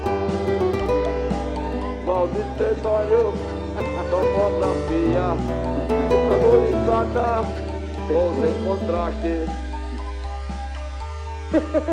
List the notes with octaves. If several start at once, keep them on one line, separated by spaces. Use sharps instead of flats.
G2 G4
G3 G4
F#4
G4
D3 B4
G2
B3
C3
C3
E3
G2
D3 C5
G2 B4
D3
B2
E2
E2 A4
B4
B2 G4
G4
F#4
A2 E4
G3
G3
G3
A3
A3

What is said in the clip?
Valdir Tenório, tomografia computadorizada, ou sem contraste.